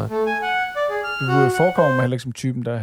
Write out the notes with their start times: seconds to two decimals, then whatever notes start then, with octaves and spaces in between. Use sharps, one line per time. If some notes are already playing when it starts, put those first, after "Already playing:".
0.10 A3
0.27 G#5
0.42 F#5
0.76 D5
0.89 G#4
1.04 F6
1.28 F#4
1.54 F#5
1.77 C5